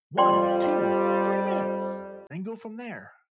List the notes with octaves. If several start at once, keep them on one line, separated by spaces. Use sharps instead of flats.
F2 G3 F4 D5 G5 C6